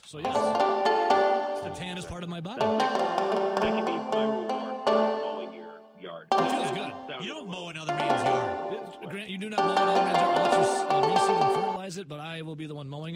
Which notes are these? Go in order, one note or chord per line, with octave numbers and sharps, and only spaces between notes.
C4
A3 D4
F4
D4 G4
F4 A4
D4 G4
A3 D4
C4
G3
F3
G3
A3
G3
G3
A3
C4
A3
C4
A3 D4
G4
C4 F4
F4
D4
C4 F4
D4 G4
D4 G4
D4 G4
C4 F4
C4 F4
D4
F4
D4 G4
G4
A4
G4
A4
G4
A4